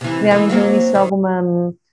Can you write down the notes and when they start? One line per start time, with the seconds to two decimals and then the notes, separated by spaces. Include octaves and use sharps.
0.01 C3 E3
0.31 E3 A3
0.50 F#3 A#3 C4
0.95 D#3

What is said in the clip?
criarmos no início alguma,